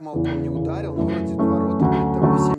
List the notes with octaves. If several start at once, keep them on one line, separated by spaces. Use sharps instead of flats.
E2 C#3 E3
E2 C#3 E3
F#2 E3 A3 C#4 E4
F#2 E3 A3 C#4 E4
D2 D3 F#3 A3 C#4
D2 D3 F#3 A3 C#4